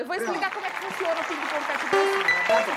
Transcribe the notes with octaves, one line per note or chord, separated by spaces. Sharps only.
G4
B6
E5